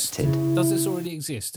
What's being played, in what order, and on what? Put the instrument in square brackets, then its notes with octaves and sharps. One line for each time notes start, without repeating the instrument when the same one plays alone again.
[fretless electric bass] C#3 [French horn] E4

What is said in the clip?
accepted. Does this already exist?